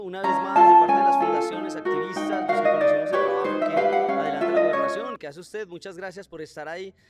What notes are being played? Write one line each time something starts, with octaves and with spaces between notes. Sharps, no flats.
C#4 A#5
F4 A4 A5
C#4 G#5
F4 A4
D#4
F#4 A#4
D#4 G5
F#5
F#4 A#4 F5
D#5
D#4 D5
G4 B4 C#5
D#4 C5
E5
G4 B4 F5
F#5
C#4 F5
F#5
F4 A4 E5
D#5
C#4 C#5